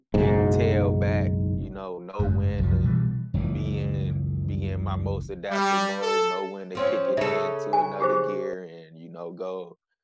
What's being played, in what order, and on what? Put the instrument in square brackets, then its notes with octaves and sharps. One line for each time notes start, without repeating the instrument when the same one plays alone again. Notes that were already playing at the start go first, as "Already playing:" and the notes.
[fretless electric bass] F#1 B1 G#2
F#1 G#2
C2 F#2 F3
B2 E3 G3
[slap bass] F#1 C#2 D#3 E3
[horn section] G3
A4
[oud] F3 C4 C#4
[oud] C#3 A4 [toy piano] E5
[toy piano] G#5
G4 G#4 C5